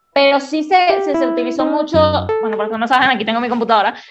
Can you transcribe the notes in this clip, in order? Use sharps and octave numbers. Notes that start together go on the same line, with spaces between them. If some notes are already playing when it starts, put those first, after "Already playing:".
G4
E4
D#4
F#2
A4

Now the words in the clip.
pero sí se, se, se utilizó mucho, bueno, porque no saben, aquí tengo mi computadora,